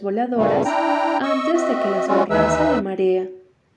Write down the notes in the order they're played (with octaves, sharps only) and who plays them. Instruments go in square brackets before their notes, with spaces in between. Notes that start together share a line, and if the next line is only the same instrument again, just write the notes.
[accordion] G2 A#2 C#3 G3 A3
D4 E4 G5 A#5
D#5 C#6 E6
C4 F#4 D#5 E5
G3 G#3 C4 C#4 F4 F#4
D#2 E3 D#4 B4 E5 E6